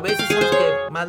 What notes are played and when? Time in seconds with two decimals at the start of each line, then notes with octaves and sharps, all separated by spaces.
0.08 G5
0.19 F5
0.30 G#4
0.41 C5
0.52 C#5